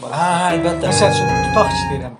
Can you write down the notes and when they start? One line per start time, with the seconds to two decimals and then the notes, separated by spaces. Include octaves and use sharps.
0.18 E5
0.49 D#2 E4 D5
0.87 G2 B2 D3 A#4 G#5
1.29 A#1 F2 C#3
1.61 B1 A#5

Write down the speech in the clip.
var. hə, hə, əlbəttə. Məsəl üçün tutaq ki, deyirəm,